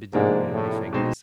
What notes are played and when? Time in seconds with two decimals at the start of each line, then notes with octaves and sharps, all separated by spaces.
0.13 G#2 C3 F3 A#3 D4
0.52 A2
0.93 B2 G#3 C4 D#4